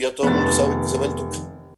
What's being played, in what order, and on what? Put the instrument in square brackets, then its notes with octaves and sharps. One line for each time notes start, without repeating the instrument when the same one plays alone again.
[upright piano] F1 A6 [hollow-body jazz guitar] D#3 B3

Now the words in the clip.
ya todo el mundo sabe que se va el Tuca.